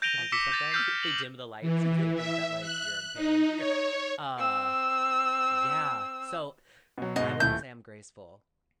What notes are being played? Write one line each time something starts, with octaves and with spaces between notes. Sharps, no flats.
G6 A#6 D7 D#7 F7 G7
D6 E6 B6 C#7 E7 G7
G6 A6
E6 F6 G6 A6 C7
F#7
E3
E5
F#6
D#4
C#5
C4 E6
B2 F#3
G#2 B2 D#5
D#1 A3 E4 G6